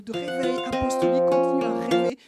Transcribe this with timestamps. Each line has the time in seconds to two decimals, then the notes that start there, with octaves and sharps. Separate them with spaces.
0.13 F3 F5
0.28 F#5
0.43 F4 F#5
0.58 F5
0.72 C4 D#5
1.02 F3
1.32 C#4
1.61 A#3
1.91 F3 F5